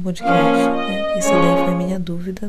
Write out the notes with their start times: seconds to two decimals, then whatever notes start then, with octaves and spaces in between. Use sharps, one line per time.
0.24 F3 A#3 C#4 F5
0.74 D#5
1.24 F3 G#3 C#4 C#5